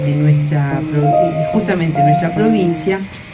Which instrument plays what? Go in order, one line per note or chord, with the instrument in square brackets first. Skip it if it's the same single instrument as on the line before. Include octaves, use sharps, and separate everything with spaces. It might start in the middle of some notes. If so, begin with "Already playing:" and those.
Already playing: [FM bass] D3 [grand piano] C5
[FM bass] D#3
[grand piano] F5
D#5
[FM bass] F3
[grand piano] F5
[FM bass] D#3